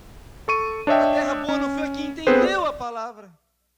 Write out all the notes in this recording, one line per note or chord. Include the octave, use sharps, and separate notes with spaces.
A4 C#6 D#7
D4 C#5 D#5 E5 G5
C#4
B3 C4 G#4 A4 B4 C5
D5